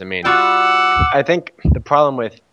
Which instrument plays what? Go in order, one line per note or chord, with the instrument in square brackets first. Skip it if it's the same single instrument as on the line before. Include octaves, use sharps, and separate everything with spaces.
[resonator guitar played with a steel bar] G3 F4 F#4 [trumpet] F#5 [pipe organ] D6 [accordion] E6